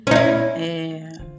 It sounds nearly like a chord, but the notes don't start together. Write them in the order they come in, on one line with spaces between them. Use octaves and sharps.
C#4 D#4 E4